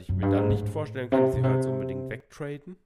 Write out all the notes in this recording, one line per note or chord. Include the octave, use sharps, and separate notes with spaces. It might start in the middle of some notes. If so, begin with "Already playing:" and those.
F#2
G2
G#2
A2
C3
B2
C3